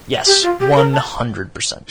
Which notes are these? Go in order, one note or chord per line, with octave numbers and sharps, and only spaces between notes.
G4
F4
G4
A#4
A5